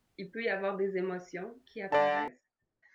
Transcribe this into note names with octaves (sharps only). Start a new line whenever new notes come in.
D3 D5 A5